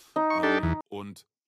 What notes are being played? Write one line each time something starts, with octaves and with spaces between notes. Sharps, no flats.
D#4
C#6
D4 G4 A4
E2